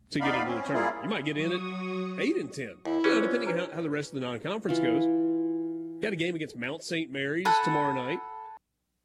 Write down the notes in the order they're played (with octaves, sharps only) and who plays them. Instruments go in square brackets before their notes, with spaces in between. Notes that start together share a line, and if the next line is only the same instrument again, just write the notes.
[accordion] E2 B3 D#4 D5 F5 B5
C4 C#4
G3 A#3 E4 F4 G#4
[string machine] F#3 C#6 D#6
[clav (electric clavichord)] D#2 [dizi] E4
[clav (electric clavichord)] E3 C#4 [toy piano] G4 B4 C#5
[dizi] F4 [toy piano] C5 D5
[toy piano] D4 B4 A#5
[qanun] E3 F4
[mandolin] A4 F#5 G#5 B5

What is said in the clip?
to get into the tournament. You might get in at 8 and 10, you know, depending on how, how the rest of the non conference goes. Got a game against Mount St. Mary's tomorrow night.